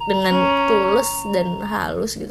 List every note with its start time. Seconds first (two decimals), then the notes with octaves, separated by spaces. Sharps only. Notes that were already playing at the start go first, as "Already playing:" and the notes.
Already playing: A#5
0.31 C#4